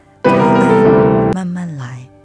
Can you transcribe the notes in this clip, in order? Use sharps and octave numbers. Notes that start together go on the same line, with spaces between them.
C3 E3 G3 B3 B4
A#4
A#4
A4
D2 C3 E3 G3 C4